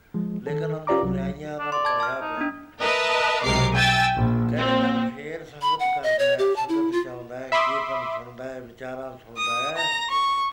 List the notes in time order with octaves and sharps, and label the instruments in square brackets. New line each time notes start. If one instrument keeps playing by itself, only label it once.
[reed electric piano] F3 G#3
D#3 A4
C#4 F4 G4 D5 A#5 D6
C2 F#3
[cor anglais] D4
[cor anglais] D5 [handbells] C6
[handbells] A5 G#6
A5 F6
[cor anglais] D#4
[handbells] B3 D4
[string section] A#4 B4 D#5 E5 A5
B1 G#2 C3 A#4 D6 C7
E5 G5 G#5 E6 A6
A#1
A#2 C4
[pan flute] B5
F#5
D#5
C#5
G4
A5
E4
F4
[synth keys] E5 B5 C6 D6 D#6
[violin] D#6
A#5 A#6
C#6